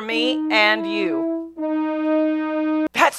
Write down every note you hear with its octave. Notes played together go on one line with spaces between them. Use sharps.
D#4
E4
D#4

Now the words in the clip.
me and you. That's